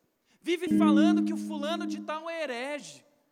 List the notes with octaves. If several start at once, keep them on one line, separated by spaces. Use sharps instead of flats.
G#3 D#4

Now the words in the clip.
vive falando que o fulano de tal é herege.